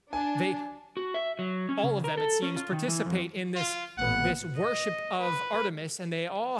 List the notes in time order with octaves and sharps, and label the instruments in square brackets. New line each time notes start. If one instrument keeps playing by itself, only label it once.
[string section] D4 [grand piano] G#5
[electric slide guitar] F#4
E5
F#3
C#4
C#3
A#4
A4
C#4
F4
D#3
E3
F2
[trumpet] F4
[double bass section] A1 A#2 B3 [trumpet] F#5
[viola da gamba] D#5
B4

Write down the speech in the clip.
They, all of them, it seems, participate in this this worship of Artemis, and they all